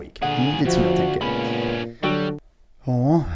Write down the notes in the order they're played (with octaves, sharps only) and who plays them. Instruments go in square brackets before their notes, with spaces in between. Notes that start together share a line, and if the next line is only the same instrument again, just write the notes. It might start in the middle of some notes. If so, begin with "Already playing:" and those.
[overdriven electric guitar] A#2 G#4 [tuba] D3 [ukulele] F#5
[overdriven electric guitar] D2 [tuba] F3 [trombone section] F4 F#4
[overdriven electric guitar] G2 C#4 [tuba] A#2 [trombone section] C#3 G#3 B3 [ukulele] B5
[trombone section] D3 [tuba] F#3 [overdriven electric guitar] G3 [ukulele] F#4 A4 G5